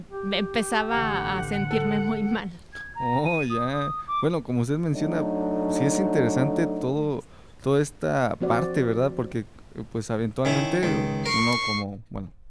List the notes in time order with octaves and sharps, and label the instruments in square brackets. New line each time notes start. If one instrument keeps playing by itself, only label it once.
[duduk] G4
[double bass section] A1 D3 [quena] F#5
[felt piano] A4
[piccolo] G#6
A#5
D#7
D#6
D#6
D6
[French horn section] F#3 A3 D4 D#4
[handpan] F3 C4 F#4 D5
[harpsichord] D#3 C#4 E4
C#2 D#3
[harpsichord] A#4 [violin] C#6 C7